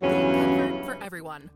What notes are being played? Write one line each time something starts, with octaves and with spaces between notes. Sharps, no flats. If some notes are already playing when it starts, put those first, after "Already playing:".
E2 G2 C#3 E3 F#3 C#4